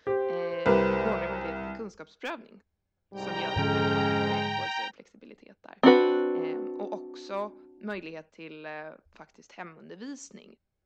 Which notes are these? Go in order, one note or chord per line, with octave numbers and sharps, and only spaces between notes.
G4 C5
C2 G4 A#4 B4
C2 G#2 G3 G5 A#5
F2 G#2 D3 F3 G#3 C#4
C4 D4 F#4 B4